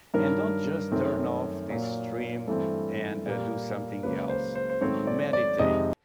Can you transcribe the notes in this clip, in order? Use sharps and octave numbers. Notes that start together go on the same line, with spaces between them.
G2 D#3 F#3 A#4
F#2 D#3 F#3 A3 C4
A#2 F#3 A#3
G2 E3 A3 C4 A4
A#2 G3 A#3
C#2 C#3 F#3 A#3 B4
C5
C5
C5
G#2 D#3 F#3 A3 C4 C#5
D5
D5
F2 C3 D#3 G#3 D#5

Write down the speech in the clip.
And don't just turn off this stream and uh, do something else. Meditate,